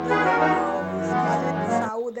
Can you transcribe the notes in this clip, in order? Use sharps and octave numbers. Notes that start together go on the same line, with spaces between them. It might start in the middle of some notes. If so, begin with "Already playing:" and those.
Already playing: E2
D#3 G#4 B4
F#4 A#4
E2
D#4 F#4
E3
F#2
E3
G#3 B3
F#2
G#3
E3 F#3
G#3
G#2
F#3 A#3